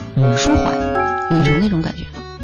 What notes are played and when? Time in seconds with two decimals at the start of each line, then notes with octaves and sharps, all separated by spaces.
0.22 C#3
0.45 C4 D4 D#5 D7
0.95 F#4 G5 G#5 E6 G#6 D7
1.45 A4 B6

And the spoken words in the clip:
嗯，舒缓，有一种那种感觉。